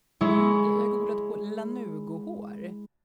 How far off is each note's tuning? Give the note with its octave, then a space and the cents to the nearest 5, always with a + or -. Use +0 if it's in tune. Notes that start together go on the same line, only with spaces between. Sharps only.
G#3 +0 E4 +0 C#5 +25